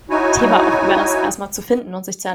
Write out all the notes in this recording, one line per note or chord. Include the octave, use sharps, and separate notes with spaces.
D#4 E4 F#4 C#5 G#5